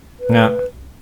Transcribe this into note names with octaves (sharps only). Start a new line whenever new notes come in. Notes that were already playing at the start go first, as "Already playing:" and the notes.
B4